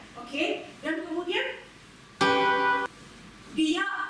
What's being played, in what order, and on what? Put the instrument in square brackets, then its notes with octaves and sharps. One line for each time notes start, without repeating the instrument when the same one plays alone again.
[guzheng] C#4 G4 [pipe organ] B4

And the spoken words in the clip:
Oke dan kemudian dia